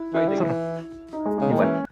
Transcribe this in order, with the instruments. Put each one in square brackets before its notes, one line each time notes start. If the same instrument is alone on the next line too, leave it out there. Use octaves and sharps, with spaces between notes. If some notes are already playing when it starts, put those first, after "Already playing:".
Already playing: [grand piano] E4
[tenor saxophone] E3 [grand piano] E4
[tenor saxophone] G3
E3
[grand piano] D#4
G#3
[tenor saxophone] C#3 [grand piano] G#3
[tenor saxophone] D#3 [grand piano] A#3
[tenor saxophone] E3 [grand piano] C#4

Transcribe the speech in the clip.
ay, te Zorra. Igual.